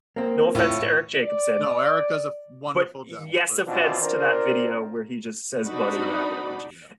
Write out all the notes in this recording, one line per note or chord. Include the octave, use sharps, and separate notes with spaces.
A#3 C4
A2 F4 C#5
D5
B2 E3 C4 D4 F4
C4 D4 F4 A#4
C4 D4 D#4 F#4 D5 B5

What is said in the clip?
No offense to Eric Jacobson. No, Eric does a but wonderful job. yes, but offense to that video where he just says it's bunny rabbit a good bunch. video.